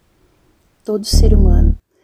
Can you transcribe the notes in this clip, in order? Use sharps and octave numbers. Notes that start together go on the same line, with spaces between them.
D1